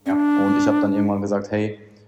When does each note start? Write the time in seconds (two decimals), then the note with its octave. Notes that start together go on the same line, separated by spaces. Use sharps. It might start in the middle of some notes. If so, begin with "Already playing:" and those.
0.06 C#4
0.11 D4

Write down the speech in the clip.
Ja. Und ich habe dann irgendwann gesagt, hey,